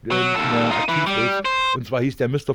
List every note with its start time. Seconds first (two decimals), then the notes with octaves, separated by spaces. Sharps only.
0.12 F#3
0.35 D#2 A4
0.71 D#4 F4
0.88 E3 B4
1.07 G3
1.45 C5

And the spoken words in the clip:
äh, nicht mehr aktiv ist. Und zwar hieß der Mr.